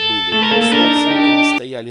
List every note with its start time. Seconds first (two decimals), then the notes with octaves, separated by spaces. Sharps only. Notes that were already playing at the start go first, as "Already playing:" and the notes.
Already playing: A4
0.32 A3 A4
0.42 A#4
0.51 A#3 A4
0.62 A4
0.72 D4 A#4
0.84 D#4
0.95 D4
1.07 D#4 G4
1.19 D4